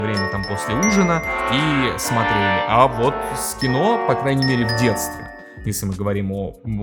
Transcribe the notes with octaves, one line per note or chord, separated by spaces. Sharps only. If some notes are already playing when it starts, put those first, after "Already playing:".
Already playing: F#3 A3 D4 A4
A#6
D2 D3 A3 A#6
C7
A2 F#3 A3 C4 C7
D3 G3 A#3 D4
D#2 D#3 F#3 A3
A#2 F#3 A#3 F#4 A#6
F#3 A#3 D4 A#6
A6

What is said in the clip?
время там после ужина и смотрели. А вот с кино, по крайней мере в детстве, если мы говорим о